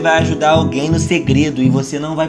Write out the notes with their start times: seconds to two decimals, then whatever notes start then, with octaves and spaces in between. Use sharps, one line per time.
0.18 F#2 C#3 F#3 B3
0.54 F#2 C#3 F#3 B3
0.91 F2 C3 D#3 G#3
1.28 F2 C3 D#3 G#3
1.64 C3 E3 A3 C#4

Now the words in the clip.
vai ajudar alguém no segredo e você não vai